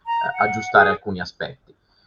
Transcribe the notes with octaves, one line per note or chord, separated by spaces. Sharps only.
A#5
F#5
G#4